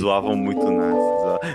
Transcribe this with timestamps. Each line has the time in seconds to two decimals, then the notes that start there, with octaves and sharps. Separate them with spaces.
0.22 C4 G#4 C5 F5
0.56 B3 D4 A4 D5 G#5
0.92 B4 D5 F5 A5